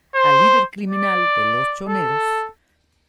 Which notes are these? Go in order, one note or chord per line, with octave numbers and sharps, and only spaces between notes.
C5
D5
A4